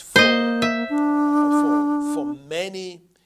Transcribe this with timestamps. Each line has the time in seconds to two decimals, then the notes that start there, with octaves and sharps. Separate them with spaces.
0.16 A#3 C5 D#5
0.62 E5
0.89 D4